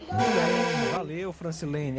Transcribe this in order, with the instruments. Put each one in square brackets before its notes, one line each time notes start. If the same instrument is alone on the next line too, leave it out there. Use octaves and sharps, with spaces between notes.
[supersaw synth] A#3 B4 G5 G#6 C#7 E7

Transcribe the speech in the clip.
Muito bem, abençoe. valeu, Francilene.